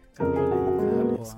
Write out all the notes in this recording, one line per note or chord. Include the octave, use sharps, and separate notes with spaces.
F2 C#3 A#4
G#4
F#4
F#4
G#3
A#3
B3